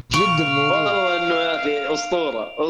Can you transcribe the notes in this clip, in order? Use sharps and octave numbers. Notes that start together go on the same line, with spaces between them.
F5 C#6 D7 F7